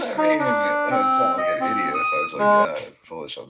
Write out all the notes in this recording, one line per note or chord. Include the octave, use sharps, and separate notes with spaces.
D#4
D4
C4
D#5
C4
D#6
G#3